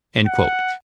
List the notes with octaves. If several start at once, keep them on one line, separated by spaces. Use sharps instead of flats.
F#5